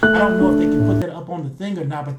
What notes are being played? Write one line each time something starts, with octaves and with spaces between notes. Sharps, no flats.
A3 F#6
D4
A2